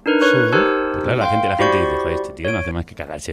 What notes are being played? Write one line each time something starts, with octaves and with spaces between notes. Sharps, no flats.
D4 D#4 A#4 B4
B4 C#5 C#6 F#6
D#4 G4 A#4 C5 A5 E6
F5 G5 C6
E4 F#4 G4 C5 D5 C#6
C#5 D7